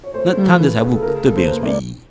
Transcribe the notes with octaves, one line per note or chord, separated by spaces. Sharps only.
C#5
A3 C5
C#3
A3 B4
C#3
A4
C#3 A#4
A#3 A4
C5
A#3 B4
D5